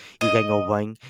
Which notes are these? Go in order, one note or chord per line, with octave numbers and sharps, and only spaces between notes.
D#5